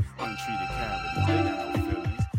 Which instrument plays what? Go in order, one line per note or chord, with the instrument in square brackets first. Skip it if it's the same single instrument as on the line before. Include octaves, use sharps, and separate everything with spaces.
[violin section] G5 E6 F6 [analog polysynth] D7
[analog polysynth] G#1
D4 E4 F4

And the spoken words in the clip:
Untreated cavities, they got no feelings.